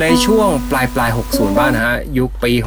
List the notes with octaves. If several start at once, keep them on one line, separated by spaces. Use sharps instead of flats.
B3
C#4
D4
D4